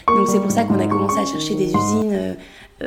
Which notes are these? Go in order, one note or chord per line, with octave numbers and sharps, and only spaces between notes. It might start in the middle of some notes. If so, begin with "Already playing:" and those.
A#3 C#6
G3
G#2
G#2
G#3 C#6
C#4 C#6
D#3
D#3
G#2 C6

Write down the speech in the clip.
Donc c'est pour ça qu'on a commencé à chercher des usines euh,